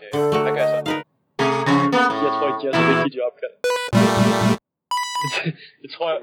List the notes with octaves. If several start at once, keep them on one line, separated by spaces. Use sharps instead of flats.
D3 A4
A3 A#3 F#4
D#5
D#4 A#4 B4 F5
C3 A3 G#4
C#3 F3 C#4
A#3 B3
A2
E2 A#2 E4
B4
A#2 G3 A3
B5